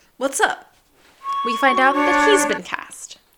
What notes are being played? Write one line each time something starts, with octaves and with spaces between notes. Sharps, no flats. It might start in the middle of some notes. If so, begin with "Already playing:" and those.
C#6
F#4
D4 C#5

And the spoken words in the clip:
What's up? We find out that he's been cast.